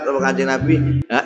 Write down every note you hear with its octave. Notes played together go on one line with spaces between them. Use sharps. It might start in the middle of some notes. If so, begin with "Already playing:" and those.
F#3
E2 C3 C4 D4